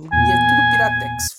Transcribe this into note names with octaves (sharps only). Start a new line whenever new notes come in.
E2 A#2 G#5